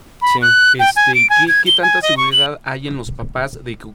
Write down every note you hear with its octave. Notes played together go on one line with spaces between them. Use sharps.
B5
F#6
G5
G#5
D7
G#5
G#6
G7
G#5
D#5
C#6
F#7